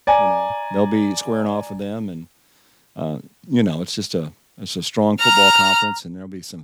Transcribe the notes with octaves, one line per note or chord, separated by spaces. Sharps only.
D5 G#5 A#5
A#5 F6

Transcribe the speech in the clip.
you know they'll be squaring off with them, and uh, you know it's just a it's a strong football conference, and there'll be some